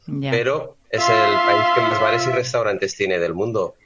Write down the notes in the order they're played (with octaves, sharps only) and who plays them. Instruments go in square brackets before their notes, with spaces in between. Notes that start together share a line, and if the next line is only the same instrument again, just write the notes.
[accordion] F4 E5 [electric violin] F5 C6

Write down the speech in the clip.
Pero es el país que más bares y restaurantes tiene del mundo.